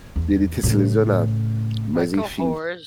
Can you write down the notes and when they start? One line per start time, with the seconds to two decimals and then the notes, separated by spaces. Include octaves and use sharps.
0.16 E2
0.63 A2 C#3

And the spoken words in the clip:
dele ter se lesionado. Mas, Mas enfim. Horror.